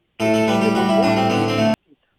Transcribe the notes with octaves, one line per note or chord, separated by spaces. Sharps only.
A2 A4
A4
G3 B4
G4
G3 F#4
E4
A2 D4
C4
D3 B3
C4
A3